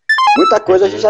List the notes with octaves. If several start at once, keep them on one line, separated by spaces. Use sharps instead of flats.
A6
C6
G#5
E6